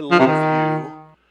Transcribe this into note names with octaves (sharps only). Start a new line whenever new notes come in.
F3
C3
D#3